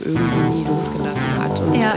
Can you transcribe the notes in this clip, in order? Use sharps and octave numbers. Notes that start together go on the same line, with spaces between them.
D2 B2
D3 G3
D2
D3 G3
D2
D3 G3
D2 C3
D3 G3
G1
D3 F#3 B3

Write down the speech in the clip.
irgendwie nie losgelassen hat. Und ja.